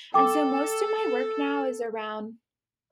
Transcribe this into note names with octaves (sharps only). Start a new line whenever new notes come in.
A4 G5 D6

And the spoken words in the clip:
and so most of my work now is around